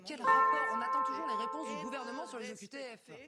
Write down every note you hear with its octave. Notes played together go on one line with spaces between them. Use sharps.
A4 C5